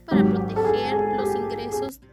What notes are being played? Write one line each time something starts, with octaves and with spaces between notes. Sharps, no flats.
G#1 G#2 D#3 F#3 G4
A4
G#4
G#4
G4
G#4